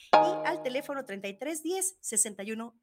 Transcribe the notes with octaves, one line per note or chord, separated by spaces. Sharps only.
D#3 G#5 A#5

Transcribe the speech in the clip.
y al teléfono 3310 61